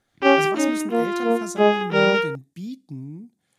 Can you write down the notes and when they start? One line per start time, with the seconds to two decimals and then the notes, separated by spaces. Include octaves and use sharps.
0.23 C#4 G4
0.57 C#4 D#4
0.91 A#3 F4
1.25 A#3
1.58 G#3 G#4
1.93 G3 A#4